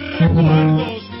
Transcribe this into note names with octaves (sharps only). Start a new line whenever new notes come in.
E3
F2
E3
D#3